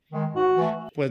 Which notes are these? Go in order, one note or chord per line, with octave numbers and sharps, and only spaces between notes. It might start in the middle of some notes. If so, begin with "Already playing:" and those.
D#3 G#3
G#2 F#4
E3 A3